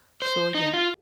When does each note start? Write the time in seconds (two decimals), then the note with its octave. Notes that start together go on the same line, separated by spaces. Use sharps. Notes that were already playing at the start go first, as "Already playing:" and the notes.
0.22 C5
0.54 D#4
0.73 F4